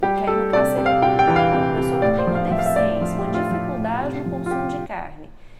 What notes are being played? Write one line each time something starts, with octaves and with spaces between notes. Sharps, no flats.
G3 G4
G3 A4
C3 D5
C3
F5
C3 G5
G5
E3
F5
C3
C3
A2 D5
C5
F3
F5
F3 E5
F5
E5
A2 D5
F3 F4
G4
A2
F4
F3
A2
C3
F3
F4
C3 G4